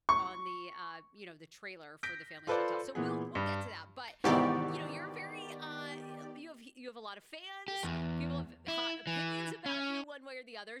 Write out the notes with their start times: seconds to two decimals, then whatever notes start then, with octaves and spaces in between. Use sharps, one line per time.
0.09 C#6
2.03 G6 A#6 B6 D7
2.47 F4 A4 B4 C5 D5
2.95 A#2 E3 B3 G#4
3.35 G2
4.24 G#2 C3 D#3 E3 B3 G4 D5 C#6
7.68 G4
7.83 E2
8.68 E4
9.07 E3
9.66 C#4